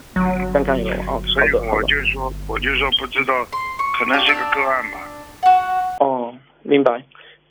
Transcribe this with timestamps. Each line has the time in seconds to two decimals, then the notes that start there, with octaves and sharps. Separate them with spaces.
0.16 G1 F#3
3.53 C6
3.79 C#6
4.13 D4 G4 F5
4.26 D4 E6
5.43 F#4 F#5